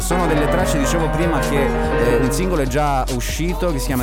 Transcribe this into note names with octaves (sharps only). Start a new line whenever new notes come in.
E2 F#4 G#4
G#4 A#4
C#3
D5 E5
D#2 D5 E5
D#2 C#5 D#5
D#3 C5 D5
D#3
D#3 B4 C#5
B4
D#2 A#4 C5
D#2 G#4 A#4
D#3
C#3 A#4 C5
C#3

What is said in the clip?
Sono delle tracce, dicevo prima che eh, un singolo è già uscito che si chiama